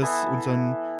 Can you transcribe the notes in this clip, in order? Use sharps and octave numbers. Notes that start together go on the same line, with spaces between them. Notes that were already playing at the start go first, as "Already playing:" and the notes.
E3 B3 E4 A4